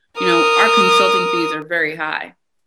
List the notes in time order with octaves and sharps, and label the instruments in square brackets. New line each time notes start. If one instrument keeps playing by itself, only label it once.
[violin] A#4 D#6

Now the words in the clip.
you know, our consulting fees are very high.